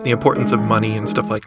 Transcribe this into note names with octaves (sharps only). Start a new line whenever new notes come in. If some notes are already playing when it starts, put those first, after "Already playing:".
Already playing: A3
C#3
G#3
E2
E3
G#3